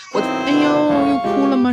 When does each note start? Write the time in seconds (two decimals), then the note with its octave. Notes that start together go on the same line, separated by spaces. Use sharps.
0.14 B1 D#3 C4 D#4 E4 C5
0.50 B2 D3
0.89 E1 A2 F5 C#6
1.24 C#2 G#3 F4 G4